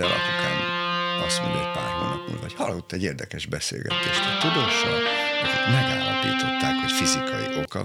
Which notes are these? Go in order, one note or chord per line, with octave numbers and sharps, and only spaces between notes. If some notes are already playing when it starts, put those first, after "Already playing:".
F3
F3
G3
A3
A#3
D4
C4